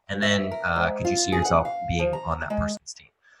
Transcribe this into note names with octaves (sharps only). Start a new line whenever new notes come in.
E5
A#4
G#2
F4
G#4
F#5
F5
F3
A#5
G#3